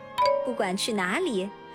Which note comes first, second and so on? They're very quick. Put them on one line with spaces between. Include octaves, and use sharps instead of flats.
B5 D5 C#5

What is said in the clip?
不管去哪里，